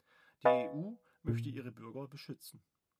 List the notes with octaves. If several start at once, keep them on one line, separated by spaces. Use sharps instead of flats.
B4 D#5 F5 G#5 C#6 A6
A#2